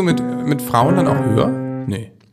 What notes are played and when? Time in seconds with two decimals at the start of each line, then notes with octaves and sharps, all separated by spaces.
0.10 B2 B3
0.81 C3 C4
0.88 C#3 C#4
0.97 C3 C4
1.07 C#3 C#4
1.15 C3 C4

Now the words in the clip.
du mit, mit Frauen dann auch höher? Nee.